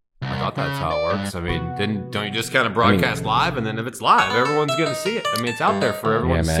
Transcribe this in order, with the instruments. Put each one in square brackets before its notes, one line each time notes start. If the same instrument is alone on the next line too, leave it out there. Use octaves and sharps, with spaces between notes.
[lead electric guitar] C2
C#3
D5
G2
[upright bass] C3 F3 [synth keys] B3 F#4
[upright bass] A1 D#3 [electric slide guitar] C3 C#4 G#4 [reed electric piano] F3 A4
[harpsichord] C#5
B3
A4
E5
D#4
A#4
D5
A5
G2
D#4
D2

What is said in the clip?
I thought that's how it works. I mean, didn't don't you just kind of I mean- broadcast live, and then if it's live, everyone's gonna see it. I mean, it's out there for everyone yeah, to man.